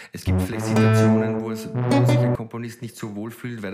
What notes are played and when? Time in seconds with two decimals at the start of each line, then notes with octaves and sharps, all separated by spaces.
0.27 F#2
0.52 A2
0.76 A3
1.75 B2
1.91 C#4
2.09 D4